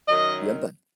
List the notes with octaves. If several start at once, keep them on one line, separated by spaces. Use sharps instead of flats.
F#2 D#3 F#3 D#5